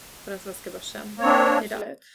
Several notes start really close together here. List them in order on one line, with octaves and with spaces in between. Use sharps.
A#3 C#5 C4 D4